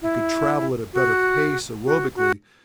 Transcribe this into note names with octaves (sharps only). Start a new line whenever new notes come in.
E4
F#4
F#4
F#4